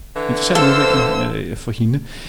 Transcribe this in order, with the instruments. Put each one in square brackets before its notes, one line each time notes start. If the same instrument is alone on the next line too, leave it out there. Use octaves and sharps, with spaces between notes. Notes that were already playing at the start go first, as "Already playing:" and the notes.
[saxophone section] D3 E3
[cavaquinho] A4 F5 [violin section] C5 E6